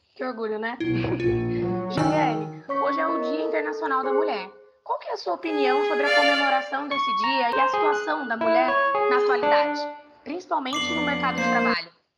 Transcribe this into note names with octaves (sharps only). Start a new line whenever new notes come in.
B1 E4
A#1 F4
F#3
D#3 G5 G#5 E6
C#4 C#5 C#6 B6
E4 A#4 D#5
A4
G#4 C5 C6 F#6
G#4
D5 F5
C#6
A#5
C5
G#4
F#6
E4
C#5
G#4
D4
F2 B3 D4 D6 C7 F#7
A#3 C5 C7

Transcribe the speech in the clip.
Que orgulho, né? Juliane, hoje é o Dia Internacional da Mulher. Qual que é a sua opinião sobre a comemoração desse dia e a situação da mulher na atualidade, principalmente no mercado de trabalho?